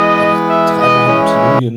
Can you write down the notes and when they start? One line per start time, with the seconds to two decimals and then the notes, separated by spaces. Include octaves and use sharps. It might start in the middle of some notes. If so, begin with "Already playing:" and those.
Already playing: E3 G#3 B3 D#5
0.49 E5
0.78 D#5
1.06 E3 G#3 C#4 E4